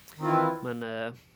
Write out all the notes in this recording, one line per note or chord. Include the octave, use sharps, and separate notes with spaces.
D#3 E3 C4 E4 F4